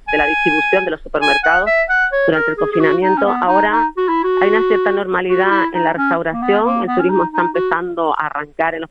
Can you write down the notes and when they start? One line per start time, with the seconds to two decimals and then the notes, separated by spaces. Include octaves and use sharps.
0.08 G#5
1.22 G#5
1.44 F#5
1.67 E5
1.90 F#5
2.12 C#5
2.35 A#4
2.58 G#4
2.73 G#4
2.80 F#4
3.02 D#4
3.18 C#4
3.26 B3
3.47 D#4
3.70 D#4
3.97 F#4
4.09 E4
4.24 F#4
5.29 F#4
5.46 F#4
5.51 E4
5.74 D#4
5.97 C#4
6.33 A#3
6.42 B3
6.65 A#3
6.87 B3
7.00 C#4
7.10 D#4
7.33 D#4
7.54 F#4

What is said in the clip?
de la distribución de los supermercados durante el confinamiento. Ahora hay una cierta normalidad en la restauración, el turismo está empezando a arrancar en los